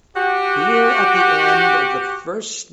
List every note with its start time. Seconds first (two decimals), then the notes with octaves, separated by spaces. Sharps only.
0.16 F#4 G4